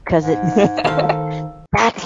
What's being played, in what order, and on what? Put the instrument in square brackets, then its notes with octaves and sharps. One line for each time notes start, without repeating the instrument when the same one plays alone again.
[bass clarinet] G#2
[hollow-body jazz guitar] D#3 C5 F5 [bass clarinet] A4